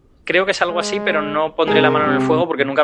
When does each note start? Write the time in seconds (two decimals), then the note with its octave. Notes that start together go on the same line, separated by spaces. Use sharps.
0.70 G#3
1.68 C3 G#3 G#4 A#4
2.03 C3 G4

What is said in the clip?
creo que es algo así, pero no pondré la mano en el fuego porque nunca